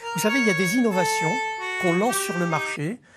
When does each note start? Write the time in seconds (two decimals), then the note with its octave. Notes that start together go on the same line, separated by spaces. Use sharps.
0.01 A#4
0.29 C#5
0.90 A4
1.60 F#4
2.08 G4
2.50 D#4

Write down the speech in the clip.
Vous savez, il y a des innovations qu'on lance sur le marché,